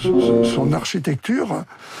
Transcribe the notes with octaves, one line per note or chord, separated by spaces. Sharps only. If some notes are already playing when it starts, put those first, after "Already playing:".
F#3
C3
A#2